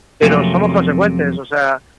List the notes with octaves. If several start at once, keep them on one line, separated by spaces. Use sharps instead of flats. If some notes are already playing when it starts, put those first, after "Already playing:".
F2 C3 F#3 A3 A#3 C#4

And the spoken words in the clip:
pero somos consecuentes, o sea,